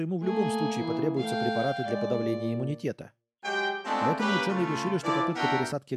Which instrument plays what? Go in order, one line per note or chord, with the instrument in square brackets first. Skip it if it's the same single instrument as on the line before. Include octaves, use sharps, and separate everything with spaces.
[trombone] A3 [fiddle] A#3 G#4
[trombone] E3
[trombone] A3 [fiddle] F5 G5
[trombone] G#3 [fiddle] D5
[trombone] A#2
[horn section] F#3 G#3 G4 G5
F3 G#3 A3 B3 C4 D4
G3 A#3 C#4 G4 B4
C#3 A3 F4
E3 F3 E4 D5
B3 D4 F#4 A#4 E5 G5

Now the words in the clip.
ему в любом случае потребуются препараты для подавления иммунитета. Поэтому ученые решили, что попытка пересадки